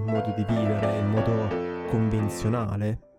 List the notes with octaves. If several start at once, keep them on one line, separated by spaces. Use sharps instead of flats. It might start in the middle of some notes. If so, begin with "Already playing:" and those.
Already playing: A3
E5
G1 F5
F2 E5
D5
E5
E5
F2 D5
F2 C#5
F2 A4
A3
F2